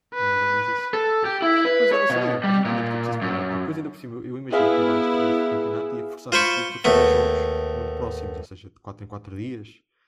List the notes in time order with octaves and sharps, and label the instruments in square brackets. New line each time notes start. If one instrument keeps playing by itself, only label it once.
[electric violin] B4
[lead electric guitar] A4
G4
E4
B4
C#5
B2
G3
A#2
F#2
[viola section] B3 E4 [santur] G#4 E5 F5
[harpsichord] F4 C5 B5 C#6
D#2 A3 B3